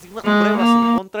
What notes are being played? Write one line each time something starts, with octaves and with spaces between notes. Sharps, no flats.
G#3
A#3